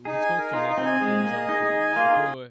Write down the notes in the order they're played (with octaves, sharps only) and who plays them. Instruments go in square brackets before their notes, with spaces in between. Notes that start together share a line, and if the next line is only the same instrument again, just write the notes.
[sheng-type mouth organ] D#4 [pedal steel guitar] G#4
[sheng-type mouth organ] G#5
A#4
[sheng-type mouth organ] D#4 [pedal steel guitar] F4
[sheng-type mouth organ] D#4
[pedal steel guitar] C4
[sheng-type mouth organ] G#5
[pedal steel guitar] G#3 [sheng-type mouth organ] G#4
[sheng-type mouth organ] G#5
[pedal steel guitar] A#3
[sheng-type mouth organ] D#5
[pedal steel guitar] D#4 [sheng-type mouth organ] G#4
[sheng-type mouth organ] G#4
G#5
[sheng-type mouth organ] A#3 [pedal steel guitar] F4
[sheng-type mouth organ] G#4